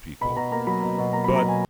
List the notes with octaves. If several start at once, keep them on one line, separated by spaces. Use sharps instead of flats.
B2 B5
B2 A#5
A#3 A#5
F#3 B5
B2
B2
A#3 A#5
B5
F#3
A#5
B2
G#5